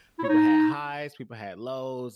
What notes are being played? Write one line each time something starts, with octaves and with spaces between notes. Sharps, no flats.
E4
C#5
D#4